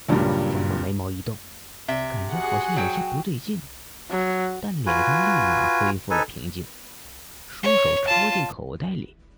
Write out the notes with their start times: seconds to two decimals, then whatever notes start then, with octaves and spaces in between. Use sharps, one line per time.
0.09 C#2 G2 A#2 F#3 G3
1.88 C3 E5
2.31 F#4 G#4 F#5
2.76 F#3 G5
4.11 F#3
4.87 F4 F#4 B4 G#5
6.11 D#4 A4 B4 G#5
7.63 C#5
8.07 F4 A5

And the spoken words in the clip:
方墨眉毛一动，感觉好像有些不对劲，但脸上立马恢复了平静，双手抄进口袋里，